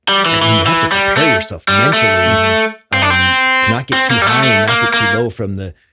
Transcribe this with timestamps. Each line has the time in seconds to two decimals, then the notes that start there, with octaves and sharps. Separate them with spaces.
0.09 G3
0.26 E3
0.42 E3
0.67 E3
0.92 G3
1.17 A3
1.68 G3
1.93 A3
2.94 C4
3.02 D4
3.10 C4
3.93 C4
4.11 A#3
4.22 G3
4.27 A3
4.43 A3
4.69 A#3
4.94 A#3